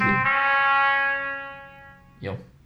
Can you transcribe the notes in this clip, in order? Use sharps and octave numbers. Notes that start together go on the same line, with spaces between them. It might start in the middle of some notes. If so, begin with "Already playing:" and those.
Already playing: C4
C#4